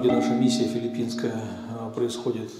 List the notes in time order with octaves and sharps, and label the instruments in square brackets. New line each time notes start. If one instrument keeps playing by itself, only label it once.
[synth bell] A#3 D#5